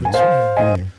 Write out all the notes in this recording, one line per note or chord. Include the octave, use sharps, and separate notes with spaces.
G#5
C5 F5
D#5 G#5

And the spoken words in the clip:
그렇죠. 예. 예.